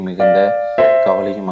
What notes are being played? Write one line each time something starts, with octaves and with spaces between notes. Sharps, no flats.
D5 F5
C5 E5